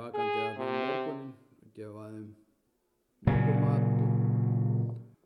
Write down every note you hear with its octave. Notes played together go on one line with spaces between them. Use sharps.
G#4
C3
A#2 C#3 F#3